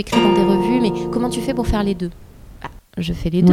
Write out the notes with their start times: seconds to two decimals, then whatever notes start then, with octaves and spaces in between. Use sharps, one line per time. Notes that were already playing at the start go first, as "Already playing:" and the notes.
0.12 D2 F3 A#3 A#5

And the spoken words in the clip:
écris dans des revues, mais comment tu fais pour faire les deux? Bah, Je fais les deux.